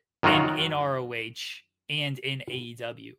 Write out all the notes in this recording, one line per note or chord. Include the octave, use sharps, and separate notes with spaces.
F#2 D#3 F#3 F4 F#4 A#5